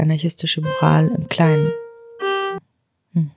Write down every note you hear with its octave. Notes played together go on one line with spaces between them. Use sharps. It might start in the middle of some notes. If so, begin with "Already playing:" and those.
C5
A#4
G4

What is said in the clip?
anarchistische Moral im Kleinen. Hm,